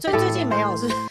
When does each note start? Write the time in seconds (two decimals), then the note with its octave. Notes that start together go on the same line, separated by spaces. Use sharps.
0.07 G4
0.13 A2 A3 A4
0.51 C5
0.90 C5